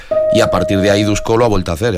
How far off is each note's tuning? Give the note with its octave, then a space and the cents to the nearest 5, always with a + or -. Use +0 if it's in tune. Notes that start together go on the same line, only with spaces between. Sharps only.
D#5 +5